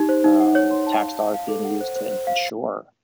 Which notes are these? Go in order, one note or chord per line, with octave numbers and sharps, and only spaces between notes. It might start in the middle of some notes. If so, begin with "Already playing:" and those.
Already playing: D#4 G4
C5
D#4
F#5
C#5
C6
A5
F5
A5
F5
A4
F#5
C5
C5
C5
F5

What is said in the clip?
Um, tax dollars being used to insure